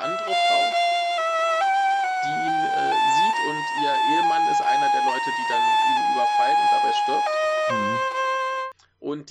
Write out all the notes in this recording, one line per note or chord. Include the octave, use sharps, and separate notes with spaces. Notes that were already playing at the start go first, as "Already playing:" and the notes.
Already playing: E5
F5
F5
E5
G5
F#5
G5
A5
A#5
A5
G#5
G#5
A#5
A5
G#5
D#5
C5
C5